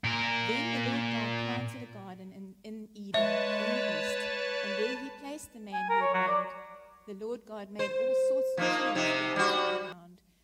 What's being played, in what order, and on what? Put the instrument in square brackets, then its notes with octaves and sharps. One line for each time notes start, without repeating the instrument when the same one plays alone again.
[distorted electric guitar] A#2 A#4
[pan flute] G#3 [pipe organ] B4 A5 [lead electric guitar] C#5 [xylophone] E5
[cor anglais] G#5
A#4
C#5
F#3
D5
[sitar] C5
F3 A#3 D#4
C3 C4 D#4
G3 F#4